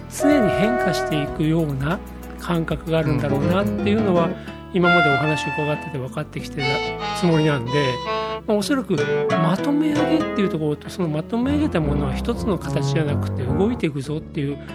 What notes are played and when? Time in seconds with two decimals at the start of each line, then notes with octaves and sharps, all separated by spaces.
0.20 F#4 D#5 E5
3.29 A2 C#4 D#4 G4
3.40 G2 A#2 D3 E3 F3 G3
3.59 F3 G#3
3.78 G2 F4
3.98 A2 G#3 A#3 D4 D#4
4.15 F#3 A3 A#3 C4 D#4
4.85 F5
5.25 A5
6.60 A4 F#5
6.99 G#3 D#5
7.30 A#4
7.67 B4
8.05 A3
8.98 D3 G3
9.30 F#3 C#4 E5
9.58 E3
9.95 E3 C4 F#4
10.20 G#3
11.42 F2
11.81 C2
12.32 F2
12.64 C#3
13.05 G1
13.45 D#2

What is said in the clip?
常に変化していくような感覚があるんだろうなっていうのは、今までお話伺ってて分かってきてたつもりなんで、まあ、おそらくまとめ上げっていうところとそのまとめ上げたものは一つの形じゃなくて動いていくぞっていう